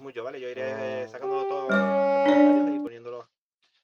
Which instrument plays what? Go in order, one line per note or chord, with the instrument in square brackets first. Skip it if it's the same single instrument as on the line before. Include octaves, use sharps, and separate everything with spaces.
[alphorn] A2
G4
[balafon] G3 C#5 D6 [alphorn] C#4
[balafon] D4 D5